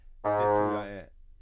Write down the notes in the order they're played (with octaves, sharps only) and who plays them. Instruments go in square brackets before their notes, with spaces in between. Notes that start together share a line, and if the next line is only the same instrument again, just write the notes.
[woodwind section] G#2